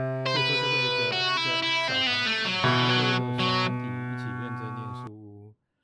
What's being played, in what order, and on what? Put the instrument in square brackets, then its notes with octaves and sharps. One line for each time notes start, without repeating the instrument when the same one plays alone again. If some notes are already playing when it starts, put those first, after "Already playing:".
Already playing: [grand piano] C3
[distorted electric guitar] C5
B4
F#4
E4
E4
C4
B3
A3
F#3
[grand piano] B2 [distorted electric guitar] E3
[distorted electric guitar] F#3
F#3